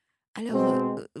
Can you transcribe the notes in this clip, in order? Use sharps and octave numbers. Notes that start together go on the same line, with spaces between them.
B2 G#3 C4